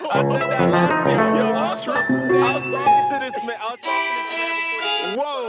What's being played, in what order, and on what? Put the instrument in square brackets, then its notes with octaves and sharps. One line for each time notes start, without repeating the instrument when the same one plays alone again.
[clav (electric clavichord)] C#2
E5
F2
F3
D#4
C#2
A3
[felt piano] A6
C3
F#4
E7
[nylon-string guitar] G#5
[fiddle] E4 G4
E4 E5
G#4 F5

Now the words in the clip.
whoa, I said that last week. Yo, Yo, I was talking, I was talking to this man. I was talking to this man before the game. Whoa, started.